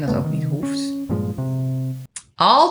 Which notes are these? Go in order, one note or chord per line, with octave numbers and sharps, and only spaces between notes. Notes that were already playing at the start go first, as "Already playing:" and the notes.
G2 C#3 A3 B3
D#3
C#4
G2 A#2 F3 G#3
C3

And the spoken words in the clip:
dat ook niet hoeft. Al